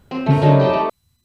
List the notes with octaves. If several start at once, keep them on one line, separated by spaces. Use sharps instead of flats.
C4
A3 A#4
F#3 G3 A3 D#4
G4 D#5 G5 A5
A3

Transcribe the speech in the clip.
Mhm.